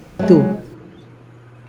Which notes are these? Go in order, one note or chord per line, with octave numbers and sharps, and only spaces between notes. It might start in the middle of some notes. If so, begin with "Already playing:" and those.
F#3 G#3 A3